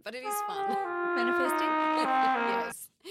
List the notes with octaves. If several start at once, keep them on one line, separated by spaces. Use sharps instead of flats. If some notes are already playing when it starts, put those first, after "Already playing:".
G#4
G4
F4
D#4
C4
A#3